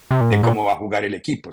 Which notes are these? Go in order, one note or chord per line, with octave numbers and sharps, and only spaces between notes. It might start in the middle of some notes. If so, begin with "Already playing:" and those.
C3
A#2
G#2
A#2